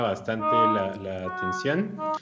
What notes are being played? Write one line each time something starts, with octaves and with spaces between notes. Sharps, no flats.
D#4
F#4
D#4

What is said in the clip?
bastante la, atención